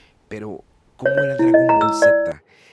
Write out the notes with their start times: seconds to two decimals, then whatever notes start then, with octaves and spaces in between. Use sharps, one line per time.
1.06 C#5
1.17 C#5
1.39 E4
1.54 D#5
1.69 A#5
1.81 E6
2.02 D5